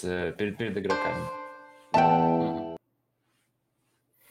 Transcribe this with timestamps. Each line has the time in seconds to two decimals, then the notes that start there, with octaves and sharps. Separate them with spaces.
0.90 D4 C5
1.94 E2 E5 F#5 G5 A5